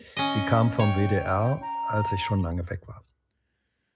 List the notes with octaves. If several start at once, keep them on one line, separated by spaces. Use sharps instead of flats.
C#4 D#5
C#5 G5
A#5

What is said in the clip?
Sie kam vom WDR, als ich schon lange weg war.